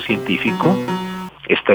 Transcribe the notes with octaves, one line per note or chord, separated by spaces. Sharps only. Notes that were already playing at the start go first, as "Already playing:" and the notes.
C3
F#3
B2
F#3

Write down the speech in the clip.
científico está